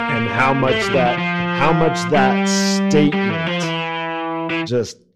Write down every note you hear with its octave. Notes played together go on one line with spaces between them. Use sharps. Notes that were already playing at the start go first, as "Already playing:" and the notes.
Already playing: A#3
A3
G3
F3
F3
F3
G3
G3
E3
F3
E3
E3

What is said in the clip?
and, how much that how much that statement just